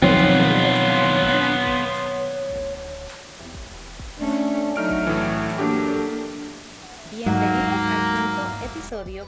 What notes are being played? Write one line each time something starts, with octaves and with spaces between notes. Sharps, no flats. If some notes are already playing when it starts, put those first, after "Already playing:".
B2 D#3 F3 F#3 B3 C4 F4 C#5
A3 C#4 D4
F#3 A3 D#4 F6 D7
A2 E3
F#3 A#3 D4 G4 A4
G#2 F#3 A#3